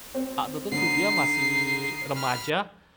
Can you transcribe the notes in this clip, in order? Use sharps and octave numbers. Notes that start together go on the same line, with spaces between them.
C4
D3 D#4 C7
B5 F6